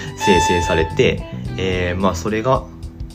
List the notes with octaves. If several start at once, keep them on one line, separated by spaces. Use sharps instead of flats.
A5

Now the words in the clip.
生成されて、えー、まあそれが